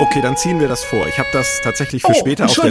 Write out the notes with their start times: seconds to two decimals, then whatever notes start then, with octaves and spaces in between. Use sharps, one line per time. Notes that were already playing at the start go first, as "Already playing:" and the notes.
Already playing: A#4 G#5
0.36 B4
0.83 C#5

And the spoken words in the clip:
Okay, dann ziehen wir das vor. Ich habe das tatsächlich für Oh, später auf der.